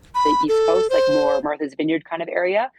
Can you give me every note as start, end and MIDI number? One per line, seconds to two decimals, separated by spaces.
0.15 0.43 83
0.48 0.88 69
0.90 1.38 72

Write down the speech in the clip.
the East Coast, like more Martha's Vineyard kind of area.